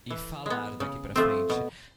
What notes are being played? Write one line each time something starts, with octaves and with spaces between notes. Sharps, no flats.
E3
G#3 B3
C#3
F3 A3 C4
B2